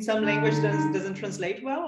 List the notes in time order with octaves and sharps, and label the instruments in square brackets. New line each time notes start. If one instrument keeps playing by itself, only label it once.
[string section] D3 [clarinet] D4
[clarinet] D#4
D#4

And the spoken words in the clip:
some language doesn't doesn't translate well.